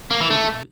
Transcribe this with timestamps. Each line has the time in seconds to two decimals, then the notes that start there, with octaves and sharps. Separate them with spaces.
0.11 A#3
0.21 E3
0.30 A3